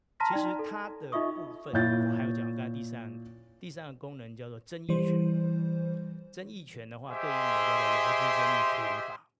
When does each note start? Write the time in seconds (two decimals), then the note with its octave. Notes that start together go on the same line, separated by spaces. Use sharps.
0.20 A5 A#5 C6 F6 A#6 B6
0.31 D#4 D5 G5
0.59 A4
1.12 D#4 F4 D#5 E5 C#6 D#6
1.73 A#2 E4 C#5 G6 A6
4.89 E3 G3 C5
7.10 G4 G#4 C5 D#5 E5 C6